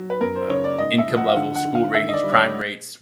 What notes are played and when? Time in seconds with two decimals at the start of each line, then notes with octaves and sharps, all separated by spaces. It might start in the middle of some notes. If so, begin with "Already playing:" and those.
Already playing: F#3
0.10 B4
0.21 F#2 A#4
0.35 C5
0.49 C#3 C#5
0.64 D5
0.78 G#2 D#5
0.98 E5
1.07 F3
1.17 F#5
1.29 F5
1.36 D3 F#5
1.55 F#5
1.65 D3
1.75 F5
1.94 D#3 E5
2.09 D#5
2.13 D5
2.23 G3
2.32 C#5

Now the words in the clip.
uh, income levels, school ratings, crime rates.